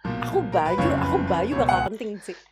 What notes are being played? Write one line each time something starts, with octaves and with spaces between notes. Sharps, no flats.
B1 A#2 F3
A#4
B4
F#1 F2 C#3 F3 C#5
B4
B4
C#2 B2 C#5
F#5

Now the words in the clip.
Aku baju aku baju bakal penting sih